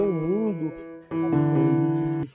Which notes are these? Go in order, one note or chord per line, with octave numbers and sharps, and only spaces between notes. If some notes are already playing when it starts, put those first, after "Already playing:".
Already playing: E3
E3
D3
E3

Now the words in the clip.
um mundo de, de, de